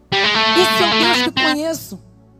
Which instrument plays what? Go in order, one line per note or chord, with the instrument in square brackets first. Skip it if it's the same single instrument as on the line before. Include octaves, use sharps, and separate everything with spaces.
[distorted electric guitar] G3
G#3
A3
G#3
A3
A#3
B3
C4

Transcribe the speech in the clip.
Esse é o Deus que conheço.